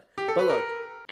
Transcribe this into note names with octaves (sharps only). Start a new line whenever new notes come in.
G4
A4
B4
A#4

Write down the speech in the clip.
Um, but but look,